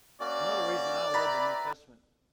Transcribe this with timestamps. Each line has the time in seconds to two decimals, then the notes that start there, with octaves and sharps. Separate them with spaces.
0.20 A#3 C#4 F#4 D5
1.14 E4 G4 B4 A#5 B5 A6